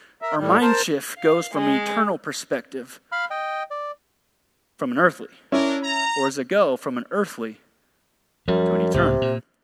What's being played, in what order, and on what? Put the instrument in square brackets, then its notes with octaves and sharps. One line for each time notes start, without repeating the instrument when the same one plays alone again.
[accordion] A#4 E5
A2 G3
A#4 C5 A5
[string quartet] F5
G#3
[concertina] F5 B5 F6
D#5 G5
D5
[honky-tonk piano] C#4 E4 [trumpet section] D4 A#4
[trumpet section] A#5
[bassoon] F#2 [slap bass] F3 G3
[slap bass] C#2 A2 [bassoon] C3
[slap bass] A#2